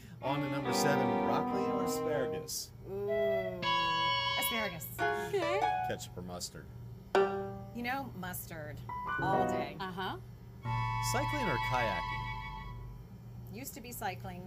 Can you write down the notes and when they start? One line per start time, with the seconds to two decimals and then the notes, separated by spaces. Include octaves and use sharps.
0.22 C#4 D4
0.65 G3 B3 C#4 F4 G4 A#4
1.47 D#3 C4
3.08 E5
3.63 C#5 B5
4.98 F#3 F4 G#4
5.42 D5
5.61 F#5 G#5
7.15 G3
8.89 B5
9.06 C6 D6 F#6
9.18 C#3 E3
9.32 F#3 G3 B3 D#4 F4 F#4
10.65 F#1 A#2 A5 B5 C#6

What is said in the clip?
on to number seven: broccoli or asparagus? Ooh. Asparagus. Okay. Ketchup or mustard? You know, mustard. All day. Uh huh. Cycling or kayaking? Used to be cycling.